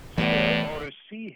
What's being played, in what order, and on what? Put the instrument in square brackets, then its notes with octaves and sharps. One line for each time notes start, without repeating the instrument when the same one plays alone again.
[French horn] A2 [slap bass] E3 A3 [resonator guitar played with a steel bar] G3 B3